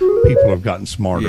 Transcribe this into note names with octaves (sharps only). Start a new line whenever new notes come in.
F#4
G#4
A#4
B4
C#5